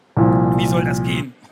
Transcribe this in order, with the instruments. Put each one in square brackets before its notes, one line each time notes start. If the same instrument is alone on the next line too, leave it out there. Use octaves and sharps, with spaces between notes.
[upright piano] C2 A#2 F3